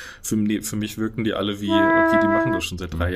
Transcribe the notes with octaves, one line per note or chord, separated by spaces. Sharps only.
E4